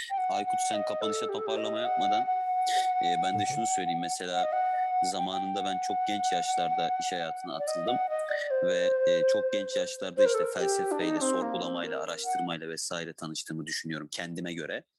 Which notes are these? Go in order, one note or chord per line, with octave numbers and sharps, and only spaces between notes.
G5
F#5
F#5
D#5
A4
G4
A4
G4
D#5
F#5
F#5
F#5
D#5
F#5
G5
G5
F#5
D5
D#5
F#5
D#5
D5
C5
C5
A#4
A4
A#4
G4
D4
D#4
D4
C4
A#3
C4
A#4
F#5